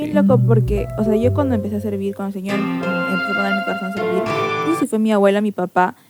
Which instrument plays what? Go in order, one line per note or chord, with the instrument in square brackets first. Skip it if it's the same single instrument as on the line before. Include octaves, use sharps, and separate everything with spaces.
[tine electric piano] G3
B2
A1
E5
G4
G2
C5
[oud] F3 C4 G4
[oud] C5 [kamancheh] F5
[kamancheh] A3 [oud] F4
[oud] D3 E3 G4 [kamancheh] D6